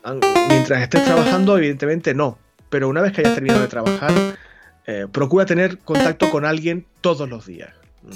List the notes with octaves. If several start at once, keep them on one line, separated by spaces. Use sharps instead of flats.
G4
F4
D#4
C#4
C4
A#3
C4
A#3
A#3
G#3
G3
F3
G3
C#4
C4
D#4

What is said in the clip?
mientras estés trabajando, evidentemente no. Pero una vez que hayas terminado de trabajar, eh, procura tener contacto con alguien todos los días.